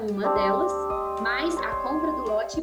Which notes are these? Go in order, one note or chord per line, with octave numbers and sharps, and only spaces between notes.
G3 C4 D4
D#5
C5 C#5 C6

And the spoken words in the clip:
uma delas, mais a compra do lote